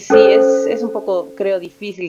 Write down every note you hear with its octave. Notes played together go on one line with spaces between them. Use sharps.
C#4 A4 C5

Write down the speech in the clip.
sí, es, es un poco, creo, difícil